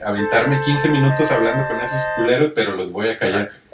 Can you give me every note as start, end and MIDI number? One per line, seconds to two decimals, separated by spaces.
0.18 1.03 69
0.18 2.26 72
0.18 2.26 81
1.08 1.76 75
1.91 2.27 75